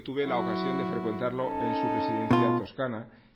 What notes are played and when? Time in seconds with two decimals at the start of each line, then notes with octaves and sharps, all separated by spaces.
0.24 F#3 E4 F#4
1.41 C#4 D#4 A4
2.31 B2 F4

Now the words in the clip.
tuve la ocasión de frecuentarlo en su residencia toscana